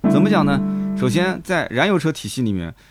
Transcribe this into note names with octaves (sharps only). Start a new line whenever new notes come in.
D3 G3 A3 E4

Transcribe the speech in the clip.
怎么讲呢？首先，在燃油车体系里面，